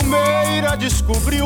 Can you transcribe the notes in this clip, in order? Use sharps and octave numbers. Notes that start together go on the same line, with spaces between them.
C6
C#6
F#5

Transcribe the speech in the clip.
Meira descobriu